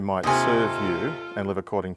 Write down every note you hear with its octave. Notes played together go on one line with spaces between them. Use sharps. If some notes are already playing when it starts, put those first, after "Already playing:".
D#2 C3 F4 A4 D#5 G#5